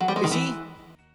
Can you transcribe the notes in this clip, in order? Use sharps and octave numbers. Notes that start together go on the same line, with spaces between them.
F#3
G3
G#3
D#3
E3